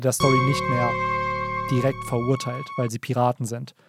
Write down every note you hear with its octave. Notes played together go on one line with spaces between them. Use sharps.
D1 F#3 C5 C#6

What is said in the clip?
der Story nicht mehr direkt verurteilt, weil sie Piraten sind.